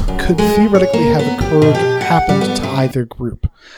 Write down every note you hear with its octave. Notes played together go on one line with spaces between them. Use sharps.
F#2
G#3
C#5
A#3
B3
G4
B2
G4
F#5
G3
B3
C3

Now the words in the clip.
could theoretically have occurred happened to either group